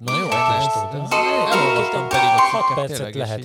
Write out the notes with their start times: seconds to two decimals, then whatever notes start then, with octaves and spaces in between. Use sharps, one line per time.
0.08 D6
0.32 A4 E5
1.11 F#4 A4 D#5 C6
1.52 E4 F#4 A#4 F5
2.11 G4 C#5 G5
2.38 C6 C#6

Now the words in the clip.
Na ilyet jó, én is ezt, tud. Ez, elolvastam pedig a cikket. 6 percet lehet így...